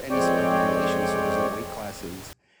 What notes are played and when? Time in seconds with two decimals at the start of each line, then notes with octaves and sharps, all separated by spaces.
0.10 F2 G#3 C4 C#5 D5 G5